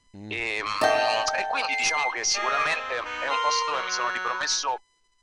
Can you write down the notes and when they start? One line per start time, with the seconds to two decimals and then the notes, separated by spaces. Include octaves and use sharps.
0.81 A4 D#5 E5 F#5 G5
1.69 C7
2.35 A#3 G#4 D#5
2.70 C4
3.05 B3 D#4
3.30 A#4 C6 F6
3.72 F#3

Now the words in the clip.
Mm. E, mm, e, quindi diciamo che sicuramente è un posto dove mi sono ripromesso